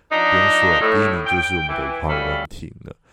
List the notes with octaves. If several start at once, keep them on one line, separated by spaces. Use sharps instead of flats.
F3 D4 D#4
A2
G5
E3
F#2 G3 C#4 A4 F5 B5